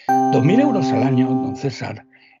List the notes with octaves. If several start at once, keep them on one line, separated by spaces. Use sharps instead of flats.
C3 G5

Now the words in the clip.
2.000 euros al año, don César.